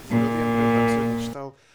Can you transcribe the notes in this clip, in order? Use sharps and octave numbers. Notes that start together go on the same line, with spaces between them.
A#2